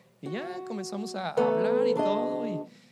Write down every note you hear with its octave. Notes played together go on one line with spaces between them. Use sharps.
F#4
E3 A3 B3 A4 B4 A#5
D2 D4 G#4 D#5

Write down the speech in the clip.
Y ya comenzamos a, hablar y todo. Y,